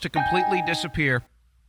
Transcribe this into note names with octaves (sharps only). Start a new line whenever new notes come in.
D#4 G5 G#5 G6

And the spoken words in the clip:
to completely disappear.